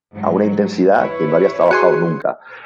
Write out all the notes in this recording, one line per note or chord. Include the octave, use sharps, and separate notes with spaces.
G#2 F#3
E4 B4 C#5
F#4 G#4 C6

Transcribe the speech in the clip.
a una intensidad que no habías trabajado nunca.